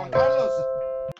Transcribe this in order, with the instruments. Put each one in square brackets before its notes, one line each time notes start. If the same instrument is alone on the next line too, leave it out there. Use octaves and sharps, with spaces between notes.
[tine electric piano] C5 E5